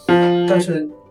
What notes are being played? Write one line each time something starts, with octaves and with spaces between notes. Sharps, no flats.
F3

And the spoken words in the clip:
但是